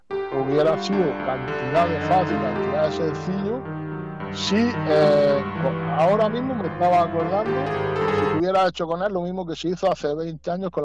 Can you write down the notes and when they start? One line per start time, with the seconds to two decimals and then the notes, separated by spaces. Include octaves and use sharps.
0.11 D2 G4
0.32 F4
0.39 D3
0.52 F#4
0.66 G3
0.73 F4
0.92 D2 D4
1.20 D2
1.48 D3
1.75 F#2 D4
2.01 D#3 D#4
2.29 G#3 F4
2.56 F#2 G4
2.84 F#2
3.10 D#3
3.37 G2
3.65 D#3
3.92 F#3
4.20 G2
4.47 G2
4.74 D#3
4.90 G4
5.01 G#3 F#4
5.29 G2
5.55 E3
5.83 A1
6.10 G#3
6.37 G2
6.64 G#1 F4
6.91 G2 E4
7.20 D3 F4
7.46 G#1 G4
7.66 G#4
7.74 G#1
7.96 A4
8.01 G2
8.08 G#4
8.18 G#4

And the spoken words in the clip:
hubiera sido cantidad de fácil, cantidad de sencillo, si eh, ahora mismo me estaba acordando si se hubiera hecho con él lo mismo que se hizo hace 20 años con